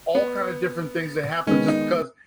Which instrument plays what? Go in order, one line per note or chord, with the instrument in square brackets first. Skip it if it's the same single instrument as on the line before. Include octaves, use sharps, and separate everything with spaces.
[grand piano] B3
[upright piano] D#3 G#3 B3 [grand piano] C#4
[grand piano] D#4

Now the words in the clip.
all kind of different things that happen just because